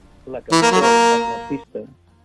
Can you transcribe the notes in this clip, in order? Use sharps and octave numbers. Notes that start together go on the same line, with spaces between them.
E3
A#3
F#3
A#3